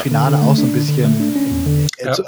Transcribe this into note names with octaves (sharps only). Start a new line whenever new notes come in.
D3
D3
A3
D4
D3
D3
A3
D4
C#4
E2
D3